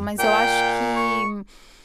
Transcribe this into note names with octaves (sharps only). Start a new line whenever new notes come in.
A#2 G5
C#6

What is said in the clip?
mas eu acho que